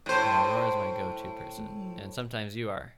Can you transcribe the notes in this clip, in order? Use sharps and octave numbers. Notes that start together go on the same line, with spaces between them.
A2 C5